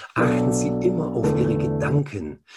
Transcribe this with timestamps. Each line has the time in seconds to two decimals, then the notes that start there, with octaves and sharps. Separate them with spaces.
0.16 B1 B2 F#3 D4 A4
1.23 E2 D3 A3